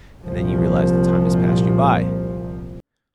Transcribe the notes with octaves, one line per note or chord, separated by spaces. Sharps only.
C2 A#2 F3